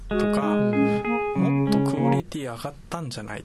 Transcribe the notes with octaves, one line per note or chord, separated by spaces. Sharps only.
G#3 F#4
G#3 D#4
C#4 G#4
A#3 G#4
C#3 F#3
G#3 C#4
C#3 A#3